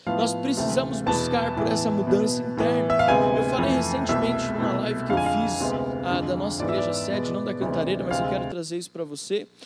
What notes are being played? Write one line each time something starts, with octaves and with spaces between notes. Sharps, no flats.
A2 F3 B3 F5
D2 C3 E3 A3
E2 B2 B3 A5
A2 E3 B3
B2 B3
A2 E3 B3
E5
F5
D2 C3 G#3 B3 G#5
F2 E3 A3
C2 B2 A3 E5
C2 B2 A3
F2 D3 G#3 F5
G#5
F5
D2 C3 G#3 B3
F2 D3 G#3
G#2 E3 B3 D5
E5
D5
B2 G#3 B3
D2 C3 E3 G#3 B3
D2 C3 G#3 F5